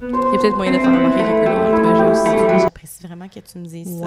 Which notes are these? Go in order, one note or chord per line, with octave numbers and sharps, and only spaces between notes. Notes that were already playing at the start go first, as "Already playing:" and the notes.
Already playing: B3
C5
C5
C4 E5
C4
B3 E4
A3 E4
A3 G4
E4
G4
A3 E4
G3
F#3 G4